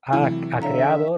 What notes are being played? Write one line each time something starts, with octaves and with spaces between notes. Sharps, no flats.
C3 E3 F#3 A3 E4
D3 C#5 E5 F5 A#5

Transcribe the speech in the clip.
ha, ha, creado